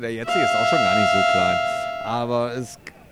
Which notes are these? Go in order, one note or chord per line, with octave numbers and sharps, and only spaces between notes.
E5 F5